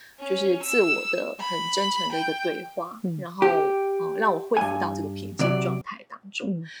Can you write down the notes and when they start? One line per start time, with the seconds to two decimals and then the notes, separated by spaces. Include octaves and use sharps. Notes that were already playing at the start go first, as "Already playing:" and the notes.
0.19 C#4
0.63 E6
1.40 B5
2.12 G5
3.42 G4
4.57 G2 G#5
5.39 C3 F#3 D5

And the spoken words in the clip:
就是自我的很真诚的一个对话，嗯，然后呃，让我恢复到这个平静状态当中，嗯，